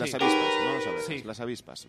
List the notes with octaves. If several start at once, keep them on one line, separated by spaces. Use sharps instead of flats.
D#4 G4 G#4 A#4 B4 C#5 F#5